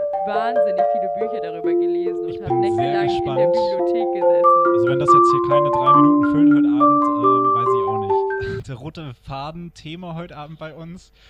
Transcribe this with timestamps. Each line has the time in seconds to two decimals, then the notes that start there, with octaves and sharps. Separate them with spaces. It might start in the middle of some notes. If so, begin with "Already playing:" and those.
Already playing: D5
0.13 G5
0.34 A4 F5
0.56 D5
0.78 D5 F5
1.21 A4
1.64 F4
2.06 A4
2.50 F4 G5
2.78 F5
2.93 F4
3.07 G5
3.36 C5 A5
3.57 A5
3.79 F4 F5
4.00 G5
4.21 C5 A5
4.44 D6
4.65 F4 F6
4.87 F6
5.08 F4 D6
5.30 C6
5.51 D5 C6
5.73 A5
5.86 D6
5.94 D4 C6
6.23 F6
6.37 D4
6.51 F6
6.80 D5 D6
7.02 C6
7.22 G4 D6
7.44 D6
7.66 G4 C6
7.87 G5
8.09 G4 A5
8.30 G6